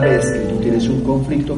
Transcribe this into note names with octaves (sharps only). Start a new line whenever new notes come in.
A4 B4 D5